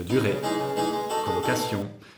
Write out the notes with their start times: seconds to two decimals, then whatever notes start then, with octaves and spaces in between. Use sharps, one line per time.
0.10 B3 D#4
0.27 C#3
0.43 E3 G#3 D#4 G#4
0.60 C#3
0.76 E3 G#3 D#4 G#4
0.93 G#3
1.10 D#4 F#4 A4
1.26 G#3
1.43 D#4 F#4 A4
1.59 B2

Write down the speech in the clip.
durée, colocation,